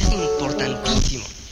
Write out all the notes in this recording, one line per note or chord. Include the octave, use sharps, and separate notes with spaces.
F#3
A4
D4
G#3
C3 A3 F#4